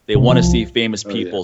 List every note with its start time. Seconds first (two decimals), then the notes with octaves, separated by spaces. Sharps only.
0.15 C3
0.29 F3
0.43 C2